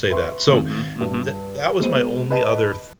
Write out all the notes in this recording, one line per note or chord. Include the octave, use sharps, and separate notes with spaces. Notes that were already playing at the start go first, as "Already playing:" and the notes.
B4 E5 C6 C#6
G#1
G2
G#3 B3 C5 D#7
B4 D#5 A5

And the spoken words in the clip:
say that. So mm-hmm, mm-hmm. Th- that was my only other th-